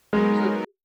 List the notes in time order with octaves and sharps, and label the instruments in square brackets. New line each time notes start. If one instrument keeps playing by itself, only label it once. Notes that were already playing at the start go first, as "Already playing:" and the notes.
[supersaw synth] F#3 B3 D#4 A#4 [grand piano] G#3